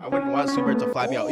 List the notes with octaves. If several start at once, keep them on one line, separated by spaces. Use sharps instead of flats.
C#4
C#4
B3
A3
B3